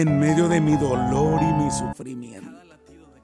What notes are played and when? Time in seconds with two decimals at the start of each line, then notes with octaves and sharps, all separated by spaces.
0.07 F#2 E5
0.29 G#5
0.36 G#3
0.51 G#5
0.66 G#1
0.72 G#5
0.94 C#2 F#5
1.16 G#5
1.24 C#3
1.32 G#5
1.38 A5